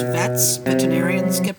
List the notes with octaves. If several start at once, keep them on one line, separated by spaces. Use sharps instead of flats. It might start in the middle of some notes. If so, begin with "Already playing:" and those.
Already playing: B2
C3 F#3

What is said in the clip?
vets veterinarians get